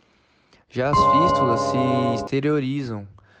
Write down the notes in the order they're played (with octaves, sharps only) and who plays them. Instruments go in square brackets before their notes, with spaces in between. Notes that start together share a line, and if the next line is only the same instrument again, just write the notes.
[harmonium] G2 C#3 G#3 [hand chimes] C6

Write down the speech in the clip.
Já as fístulas se exteriorizam